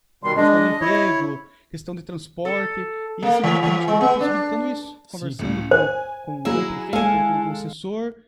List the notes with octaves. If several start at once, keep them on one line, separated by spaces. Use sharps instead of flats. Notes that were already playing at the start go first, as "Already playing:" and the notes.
B2 D#3 G3 C6
G#3 D4 D#5
D#5
E4 C#5
A4
A#3
E3
E3
G#3
B3
D4
C#2 A2
C5 G#5
F#3 E4 G#4
G#3 E4 A4 F5 G#5